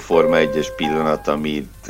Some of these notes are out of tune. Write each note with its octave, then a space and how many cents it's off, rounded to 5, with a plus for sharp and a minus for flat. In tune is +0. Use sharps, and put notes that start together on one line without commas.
C5 +0
G#5 -40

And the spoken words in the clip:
Forma 1-es pillanat, amit